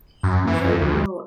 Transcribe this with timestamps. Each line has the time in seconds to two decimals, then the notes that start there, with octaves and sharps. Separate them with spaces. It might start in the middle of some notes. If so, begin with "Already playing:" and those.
0.23 F#2
0.47 E3
0.65 F2
0.81 D2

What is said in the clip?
No, no.